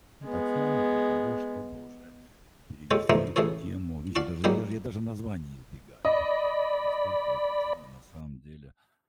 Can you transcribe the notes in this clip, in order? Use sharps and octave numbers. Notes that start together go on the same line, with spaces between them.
G#3 B3
G#3 F4 G4 A4 C#5
C3 E3 F3 A3 D4 D#4
A1 A2 E3 G#4 A4 C#5
D5 F5 F#5 A5 C#6
F#3 G3 A#3 D#4 G4 G#4
D5 D#5 B5